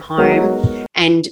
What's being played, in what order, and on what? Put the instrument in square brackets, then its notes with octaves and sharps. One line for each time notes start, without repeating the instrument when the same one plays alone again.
[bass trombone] F#3 [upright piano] G#3 B3 D#4 F#4 A#4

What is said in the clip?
home and